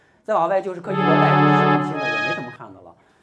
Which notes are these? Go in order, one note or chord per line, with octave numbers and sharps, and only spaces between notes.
D3 F#3 G#4 A4
D#5 G#5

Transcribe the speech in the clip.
再往外就是柯伊伯带，就是小行星了，也没什么看的了。